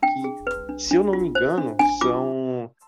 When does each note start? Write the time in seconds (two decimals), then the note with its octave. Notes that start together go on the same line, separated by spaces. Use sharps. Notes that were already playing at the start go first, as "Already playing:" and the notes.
0.02 D4 G5
0.24 G#4
0.47 B4
0.69 D4
0.91 D4
1.13 F4
1.35 C5
1.58 D4
1.79 D4 G#5
2.01 F4 D6